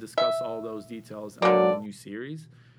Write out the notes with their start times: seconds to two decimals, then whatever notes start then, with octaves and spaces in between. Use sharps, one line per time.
0.18 E5
1.42 D3 F#3 A#3 D5